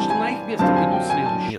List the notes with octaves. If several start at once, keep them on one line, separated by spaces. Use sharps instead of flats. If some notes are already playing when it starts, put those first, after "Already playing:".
Already playing: G2 E3 G3 C4 G#5 A5
G#5
F#2 D3 G3 C4 F4 A5
G#5
G5
G#5
A5